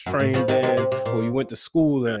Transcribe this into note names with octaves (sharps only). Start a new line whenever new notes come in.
F#2
A2
C#3 F3
C3 D#3
C3 D#3
C3
C3
A#2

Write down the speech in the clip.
trained in or you went to school in.